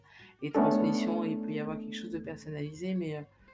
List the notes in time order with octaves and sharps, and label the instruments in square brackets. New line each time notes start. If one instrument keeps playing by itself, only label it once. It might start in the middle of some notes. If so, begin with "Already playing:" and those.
[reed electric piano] A3 B3 C#4 D4 A4